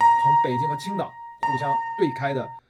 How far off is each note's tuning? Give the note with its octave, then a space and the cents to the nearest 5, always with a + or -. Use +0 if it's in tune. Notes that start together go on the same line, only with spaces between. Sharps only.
A#5 +0
A#5 -25